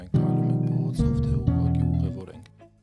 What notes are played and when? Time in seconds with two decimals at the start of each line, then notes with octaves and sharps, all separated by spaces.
0.14 B2 D#3 F3 G3
0.98 D#1 C#2 A#3
1.47 E2 B2 C#4